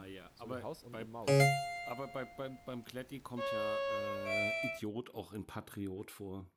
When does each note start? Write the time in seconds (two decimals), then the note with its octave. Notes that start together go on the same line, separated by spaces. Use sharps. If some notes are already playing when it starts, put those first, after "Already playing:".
1.28 C#3
1.40 F5
3.38 C#5
4.27 E5 D7